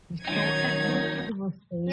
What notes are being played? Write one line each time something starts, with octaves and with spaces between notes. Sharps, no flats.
D#3 F#3 C#4 D#4 G#6